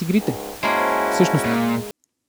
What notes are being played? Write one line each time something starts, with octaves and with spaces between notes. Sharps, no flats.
C#2 G#2
G#3 A#3 C#4 E4 F#4 C5 F5 A5
A#2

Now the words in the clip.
игрите. Всъщност,